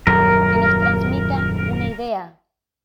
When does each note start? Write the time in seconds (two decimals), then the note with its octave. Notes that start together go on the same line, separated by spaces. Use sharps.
0.07 D#1 F#2 F#3 A#4